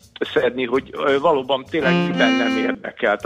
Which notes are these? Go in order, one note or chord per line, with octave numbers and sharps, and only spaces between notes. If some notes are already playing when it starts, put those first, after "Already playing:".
F3
C4